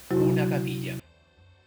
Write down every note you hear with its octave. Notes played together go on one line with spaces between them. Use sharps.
C3 F#3 E4 F#4